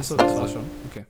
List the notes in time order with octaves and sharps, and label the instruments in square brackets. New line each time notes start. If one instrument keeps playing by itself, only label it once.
[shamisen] D4 F4 C5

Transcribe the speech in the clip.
Achso, so. das also, war schon. Okay.